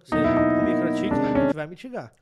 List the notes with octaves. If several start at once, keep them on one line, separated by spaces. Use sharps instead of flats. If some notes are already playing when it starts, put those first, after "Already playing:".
B2 F#3 A#3 D#4
E4
D#4
B2 F#3 A#3
C3 D#3 G#3 D4
C#4